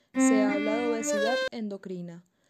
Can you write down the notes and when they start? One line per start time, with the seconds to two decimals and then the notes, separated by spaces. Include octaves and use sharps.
0.16 C4
0.52 D4
1.07 D5
1.17 C#5
1.27 C5